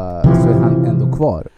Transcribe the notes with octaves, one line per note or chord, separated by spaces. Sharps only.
C3 E3 F3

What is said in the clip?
så är han ändå kvar.